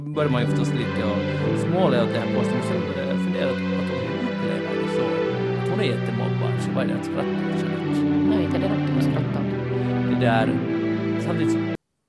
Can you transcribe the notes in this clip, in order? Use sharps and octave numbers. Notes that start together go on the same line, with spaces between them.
F#2 D3 G3 B4
C5
B4
A2 E3 G3 A4
A4
C5
F#2 F#3 B4
C5
G2 E3 G3 B4
A4
B2 F#3 G4
G2 E3 G3
F#4
F#2 D3 F#3 D4
C4
E2 B2 G3 A3
G3
B3
A2 E3 G3 C4
E4